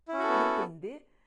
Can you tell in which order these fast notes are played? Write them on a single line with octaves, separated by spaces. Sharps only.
E4 C#4 F#4 A4 B3